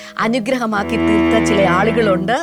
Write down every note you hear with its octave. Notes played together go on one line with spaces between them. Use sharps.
E2 E3